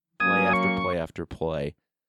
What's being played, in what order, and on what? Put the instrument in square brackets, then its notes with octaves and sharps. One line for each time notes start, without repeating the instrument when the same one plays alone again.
[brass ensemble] F#3 A#3 C#4 [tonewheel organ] G#5 D#6
[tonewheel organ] C#6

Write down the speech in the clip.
play after play after play.